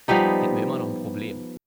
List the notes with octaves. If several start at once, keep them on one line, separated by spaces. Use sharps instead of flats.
F3 G3 B3 D#4